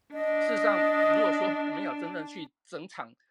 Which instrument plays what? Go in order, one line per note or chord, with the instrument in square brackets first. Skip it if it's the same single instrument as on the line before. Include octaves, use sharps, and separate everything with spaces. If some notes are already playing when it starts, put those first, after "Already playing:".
[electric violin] D4 [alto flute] D#5